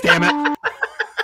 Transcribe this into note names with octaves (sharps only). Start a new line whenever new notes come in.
D4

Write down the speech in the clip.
Damn